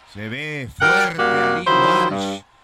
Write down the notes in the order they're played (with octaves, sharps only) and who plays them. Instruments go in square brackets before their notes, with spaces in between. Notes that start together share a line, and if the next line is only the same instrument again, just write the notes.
[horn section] G3 F#4 A#4 F#5 G5
F#2 G3 A#3 F#4 G4
D#3 F3 F#3 E4 C5
G2